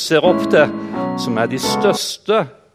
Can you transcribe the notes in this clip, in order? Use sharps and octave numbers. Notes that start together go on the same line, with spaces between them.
A2 E3 G#3 C#4 E4
B2 F#3 C#4
C#3 G#3 B3 F#4 A4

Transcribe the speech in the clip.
ser opp til, som er de største